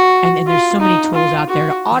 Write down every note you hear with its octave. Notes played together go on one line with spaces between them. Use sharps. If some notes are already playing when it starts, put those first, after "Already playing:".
Already playing: F#4
F4
D#4
F4
F#4